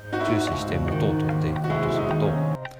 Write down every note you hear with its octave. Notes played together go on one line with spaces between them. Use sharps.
D#4 F#4
E4
F#4
C#2
D#3
D#2
F#4
G#3 E4
F#4
E4
D#4
D#2
C#4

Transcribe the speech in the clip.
重視して元を取っていこうとすると